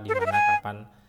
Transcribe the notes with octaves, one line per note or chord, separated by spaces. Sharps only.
A4
C5
A#4
E5
G#5